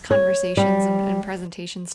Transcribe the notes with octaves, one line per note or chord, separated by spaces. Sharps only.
C#5
G3